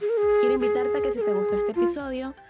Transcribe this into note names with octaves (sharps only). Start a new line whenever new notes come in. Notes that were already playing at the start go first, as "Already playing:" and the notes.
G#4
A#4
G#4
G#4
A#4
G#4
F4